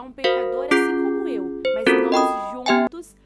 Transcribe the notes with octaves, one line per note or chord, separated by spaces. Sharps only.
F#4 A#4 C5 F5
C#4 F4 G#4 D6 G6 C7
C5
C4 C#4 F4 F#4 A4 A#4
D#5 G5 B5 D#6
B3 G4 E5 G5 G#5